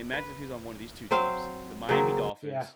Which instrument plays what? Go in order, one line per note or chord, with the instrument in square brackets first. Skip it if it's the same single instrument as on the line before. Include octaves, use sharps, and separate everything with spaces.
[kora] B4
F#3 C4 C5 F5
C#3 F#3 A#3 C4